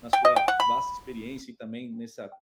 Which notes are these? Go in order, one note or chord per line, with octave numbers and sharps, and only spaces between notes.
G5
D#5
G5
F#5
B5